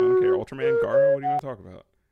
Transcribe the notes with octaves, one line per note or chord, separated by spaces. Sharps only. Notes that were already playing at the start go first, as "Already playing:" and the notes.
Already playing: F#4
A#4
C#5
F#5